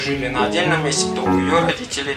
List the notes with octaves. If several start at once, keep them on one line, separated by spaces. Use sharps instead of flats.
C#3
G#3 D#4
D#3
F#3 A3
F#2
E3